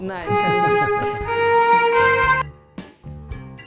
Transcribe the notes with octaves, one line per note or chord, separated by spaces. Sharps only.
G#4
A#4
A#4
C5